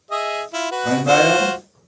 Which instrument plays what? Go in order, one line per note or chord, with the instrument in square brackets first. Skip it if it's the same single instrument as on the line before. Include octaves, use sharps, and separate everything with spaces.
[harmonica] G#4 D#5 E5
E4 F4
F#4 B4
F4 F#4 C5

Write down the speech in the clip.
Oni mają